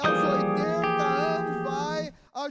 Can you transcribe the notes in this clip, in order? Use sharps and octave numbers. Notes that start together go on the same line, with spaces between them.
E3 F3 G3 A#3 G#4 D#6 G6
G4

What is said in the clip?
aos 80 anos vai a